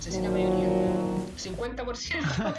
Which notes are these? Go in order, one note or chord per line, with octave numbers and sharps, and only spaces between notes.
A#2 D#3 F3 F#3